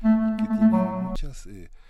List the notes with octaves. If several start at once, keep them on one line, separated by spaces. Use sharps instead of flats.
A3
A3
A3
A3
F#3